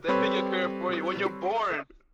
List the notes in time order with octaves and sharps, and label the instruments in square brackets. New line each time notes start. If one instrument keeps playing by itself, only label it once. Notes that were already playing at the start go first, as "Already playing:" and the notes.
[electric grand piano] G3 C4 A4 B4 C#5